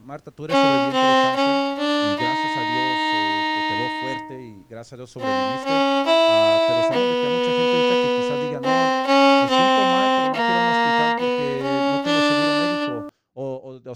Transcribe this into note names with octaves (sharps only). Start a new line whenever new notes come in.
C#4
C4
C#4
D4
D#4
C4
C#4
E4
B3
C4
C#4
C4
A#3
B3
C#4
D4